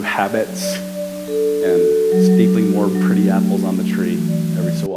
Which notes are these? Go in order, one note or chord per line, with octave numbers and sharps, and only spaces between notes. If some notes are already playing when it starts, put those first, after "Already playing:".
D4
D5
F#3
D5
D4
D5
D4
A4
A4
A4
F#4
A4
F#3
F#3
D4
F#4
D4
F#3
A3
F#3
F#4
F#3
A3
F#4
E3
D5
E3
D5